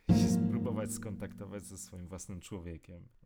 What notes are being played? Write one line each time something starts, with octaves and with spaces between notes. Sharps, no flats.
G#2 F3 F#3 A#3